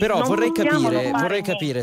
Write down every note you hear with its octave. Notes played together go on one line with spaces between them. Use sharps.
E4
C#4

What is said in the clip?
Però vorrei capire, vorrei capire.